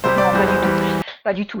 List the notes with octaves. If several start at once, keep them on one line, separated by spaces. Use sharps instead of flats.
C2 C3 G3 C5
D5
E1 E2 E3 G3 C5
C5
E2 E3 G3